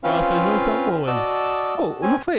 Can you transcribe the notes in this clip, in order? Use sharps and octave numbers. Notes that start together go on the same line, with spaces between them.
C4 C#4 F4 B4 F5
F#4 D5 D#5 A5 E6
C4 C#4 G#5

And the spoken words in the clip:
informações não são boas. Oh, não foi